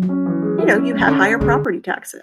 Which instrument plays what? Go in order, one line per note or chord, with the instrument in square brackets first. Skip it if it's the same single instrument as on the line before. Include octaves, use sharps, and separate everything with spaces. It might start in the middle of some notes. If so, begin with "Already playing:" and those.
Already playing: [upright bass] F#3
[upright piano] C#4
E3
G#3
E4
C#4
C#4
[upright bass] C#3
[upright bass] D3 [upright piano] C#4
[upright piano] C#4
[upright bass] D3 [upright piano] G#3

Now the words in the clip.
you know you have higher property taxes.